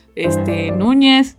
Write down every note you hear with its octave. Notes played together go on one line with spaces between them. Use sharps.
G2 E3 C5
D5
D5